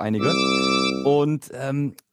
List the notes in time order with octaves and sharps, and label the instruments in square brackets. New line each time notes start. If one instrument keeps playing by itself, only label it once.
[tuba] C2 [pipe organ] D6 E6